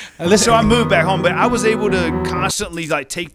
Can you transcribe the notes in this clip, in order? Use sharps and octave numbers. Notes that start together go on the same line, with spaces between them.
F#2
D#3
B3
G3
F#3
B3
F#3
E2
F#3
D3